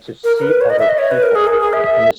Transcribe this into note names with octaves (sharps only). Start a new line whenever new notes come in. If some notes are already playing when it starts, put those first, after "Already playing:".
A#4
A#4
B4
C#5
D#5
E5
D#5
C#5
B4
A#4
G#4
A#4
G#4
E5